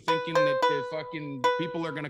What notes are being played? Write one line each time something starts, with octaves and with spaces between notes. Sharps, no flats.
B4
C5
B4
B4